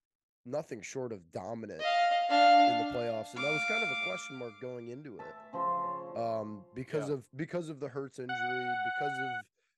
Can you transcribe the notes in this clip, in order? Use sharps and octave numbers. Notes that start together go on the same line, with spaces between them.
D#5 F5
D4 F5
F5 D6
E5 A5
C#3 F3 C5 C6
C#5
F#5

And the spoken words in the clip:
nothing short of dominant in the playoffs, and that was kind of a question mark going into it, um, because Yeah. of because of the Hurts injury, because of